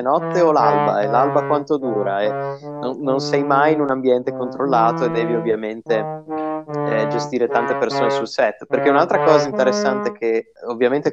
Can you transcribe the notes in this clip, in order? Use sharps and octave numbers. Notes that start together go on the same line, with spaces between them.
E3
D3
C#3
C3
C#3
D3
D3
C3
E3
D#3
D#3
D3
C#3
C#3
C#3
D3
G#3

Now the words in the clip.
notte o l'alba? E l'alba quanto dura? E non, non sei mai in un ambiente controllato e devi ovviamente eh, gestire tante persone sul set. Perché un'altra cosa interessante che ovviamente